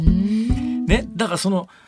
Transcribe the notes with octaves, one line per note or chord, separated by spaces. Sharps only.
A3
B3
A3